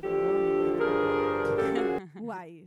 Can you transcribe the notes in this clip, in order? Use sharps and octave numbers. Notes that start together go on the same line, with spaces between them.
D2 D3 F3 G4 A4
G2 D3 F3 G#4 A#4
F#2 C#3 F3 G4 A4
F#4 G#4